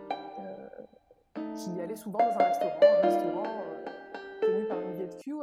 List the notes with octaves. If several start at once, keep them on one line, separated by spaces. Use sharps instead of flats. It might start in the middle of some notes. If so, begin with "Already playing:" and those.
Already playing: D#3 G3 D4
G5
A3 D#4
F5
F5
D#5
D5
G3 A#3 D#4 F4
G4
G4
G4
A4
F3 C4 D#4